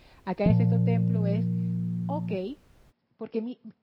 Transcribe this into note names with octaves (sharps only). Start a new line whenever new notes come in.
A#2 F3